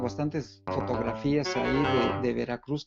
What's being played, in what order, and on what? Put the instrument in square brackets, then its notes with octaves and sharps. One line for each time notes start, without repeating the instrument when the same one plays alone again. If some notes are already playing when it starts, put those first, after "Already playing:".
Already playing: [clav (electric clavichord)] G2
F#2
G2
A2
A2
[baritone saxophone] F#3
G3
F#3
D#3
[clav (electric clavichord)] G2 [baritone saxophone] C3
[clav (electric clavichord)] F#2
G2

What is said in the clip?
bastantes fotografías ahí de, de Veracruz